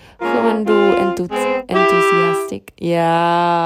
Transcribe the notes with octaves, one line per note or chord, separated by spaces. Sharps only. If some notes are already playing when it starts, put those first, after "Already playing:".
G#3 A#3 C#4 F4 A#4
C4 F4
G#3 B3 C4
E4 G4